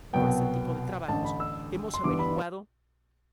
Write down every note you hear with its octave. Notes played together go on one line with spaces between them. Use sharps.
C2 B2 F#3 B3 G5
A1 G2 D3 A5
B5
E6
C6
G2 E3 G3 B3 D6
B5